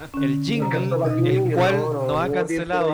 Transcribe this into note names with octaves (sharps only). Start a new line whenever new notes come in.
D3 C#4
C3 A#5
B2 D#4 D#5